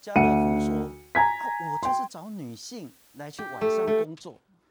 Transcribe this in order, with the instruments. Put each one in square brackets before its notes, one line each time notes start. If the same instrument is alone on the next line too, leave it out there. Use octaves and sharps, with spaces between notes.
[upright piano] D2 F#5 C#7 D#7
G#5 A#5 G#6 B6
G5 C6
[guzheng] G4
A3
A3